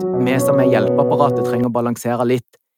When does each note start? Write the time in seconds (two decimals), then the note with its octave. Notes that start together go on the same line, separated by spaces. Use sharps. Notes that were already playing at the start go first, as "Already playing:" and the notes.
Already playing: F#3 F#4
0.13 B2
0.37 C#4
0.61 B2
0.84 B3
1.07 B2
1.31 F#4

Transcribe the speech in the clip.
vi som er hjelpeapparatet, trenger å balansere litt